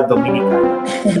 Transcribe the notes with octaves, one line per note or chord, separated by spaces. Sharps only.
C#4
G3
B4
F4
C4